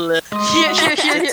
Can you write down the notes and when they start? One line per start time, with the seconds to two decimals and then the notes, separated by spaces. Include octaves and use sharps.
0.32 G#3 A3 D#5 C6 D#6
0.67 F#4 F#5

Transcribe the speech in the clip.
Here, here, here, here.